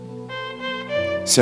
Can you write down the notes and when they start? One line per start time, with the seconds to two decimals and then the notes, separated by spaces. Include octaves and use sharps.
0.29 C5
0.60 C5
0.89 D5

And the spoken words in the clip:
Se